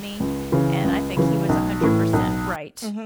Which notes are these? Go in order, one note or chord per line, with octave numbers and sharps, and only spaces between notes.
C#2
C#3 E3
C#2
C#3 E3
B1
A2 E3
B1